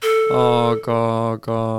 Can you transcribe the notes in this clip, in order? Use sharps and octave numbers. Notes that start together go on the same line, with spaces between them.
A4